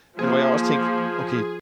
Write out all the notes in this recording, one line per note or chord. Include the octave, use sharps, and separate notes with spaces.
F3 A#3 G#4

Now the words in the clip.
Men hvor jeg også tænkte, okay,